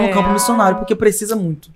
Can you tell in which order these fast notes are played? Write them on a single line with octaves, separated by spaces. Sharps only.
D#6 B5 C#5 F#5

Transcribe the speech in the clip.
É, no campo missionário, porque precisa muito.